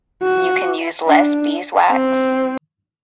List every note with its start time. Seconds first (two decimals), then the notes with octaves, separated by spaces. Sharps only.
0.23 F#4
1.07 D4
1.90 C4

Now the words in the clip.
you can use less beeswax.